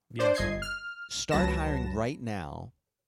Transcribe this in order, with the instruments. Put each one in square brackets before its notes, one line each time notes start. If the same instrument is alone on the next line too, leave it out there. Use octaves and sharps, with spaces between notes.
[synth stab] D4 C5 D5
G1 D#5 G#6 C7
F6
C#2 F#3 B4 A5 A#6 E7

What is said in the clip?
Yes. start hiring right now